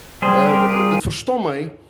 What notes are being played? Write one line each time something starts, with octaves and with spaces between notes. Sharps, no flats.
G3 C4 G#4 C5
G4 A#4
F4 G#4